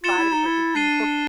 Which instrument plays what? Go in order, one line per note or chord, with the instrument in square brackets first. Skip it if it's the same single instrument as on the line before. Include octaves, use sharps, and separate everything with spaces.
[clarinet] F4 [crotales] A6 C#7 E7 G7
[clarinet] E4
D#4
E4
[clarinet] D4 [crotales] A6 C7 D#7 G7